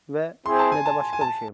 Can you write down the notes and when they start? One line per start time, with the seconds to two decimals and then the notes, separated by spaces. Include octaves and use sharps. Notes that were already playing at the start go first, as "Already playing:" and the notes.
0.46 C4 E4 G#4 C5 C6
0.59 A5
0.72 G#5
0.86 A5
1.13 G#5
1.21 A5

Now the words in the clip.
ve ne de başka bir şey